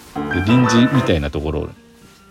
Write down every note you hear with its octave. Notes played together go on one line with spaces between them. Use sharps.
D2 D3
G6 D7
D#1 A1 B4 B5 E7
A5 C#6 D#6 E6 F#6 A6
D#4
E2 C3